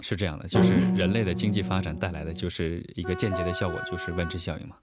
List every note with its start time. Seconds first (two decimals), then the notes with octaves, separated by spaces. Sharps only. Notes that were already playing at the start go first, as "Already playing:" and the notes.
0.55 A#2 F#3
3.03 F#4
3.32 E5 C#6